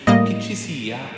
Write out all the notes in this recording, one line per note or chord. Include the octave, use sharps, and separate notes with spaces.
A2 G3 A#3 D#5